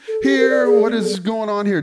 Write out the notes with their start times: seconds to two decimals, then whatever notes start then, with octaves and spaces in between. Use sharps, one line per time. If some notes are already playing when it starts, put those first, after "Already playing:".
0.08 A4
0.23 G4
0.38 A#4
0.50 D5
0.65 G#4
0.86 B3
0.99 A4